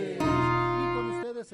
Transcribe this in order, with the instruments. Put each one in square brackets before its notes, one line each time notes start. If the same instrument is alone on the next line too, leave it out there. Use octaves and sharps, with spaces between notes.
[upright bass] E1 [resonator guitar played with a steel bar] D#4 [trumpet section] F4